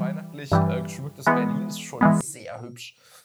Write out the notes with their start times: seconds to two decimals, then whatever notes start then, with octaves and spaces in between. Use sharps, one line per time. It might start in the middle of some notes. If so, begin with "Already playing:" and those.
Already playing: E3 G3
0.52 G2 E3 G3
1.27 E3 G#3 B3
2.01 E3 G#3 B3